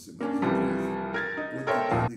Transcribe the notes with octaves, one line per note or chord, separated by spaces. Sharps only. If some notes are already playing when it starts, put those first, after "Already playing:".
A#3 C#4 D4
C2 E3 F3 G3
A#4 G#6 A6
D#4
A4 A#4 C5 C#5 E5 G5
D#1 D#2 A#2 F3 F5